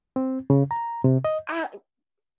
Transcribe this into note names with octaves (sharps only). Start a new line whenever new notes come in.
C4
C#3
A#5
C3
D#5